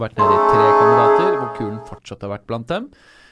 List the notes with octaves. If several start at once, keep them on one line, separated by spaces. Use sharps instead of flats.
A3 C#4 D#4 G#4 A4 C6